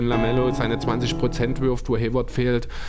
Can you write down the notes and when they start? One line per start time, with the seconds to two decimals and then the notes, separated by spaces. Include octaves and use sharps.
0.11 B2 G#3 C#4 E4 G#4
0.42 C#3
0.47 D3
0.83 E3
0.96 D3
1.09 E3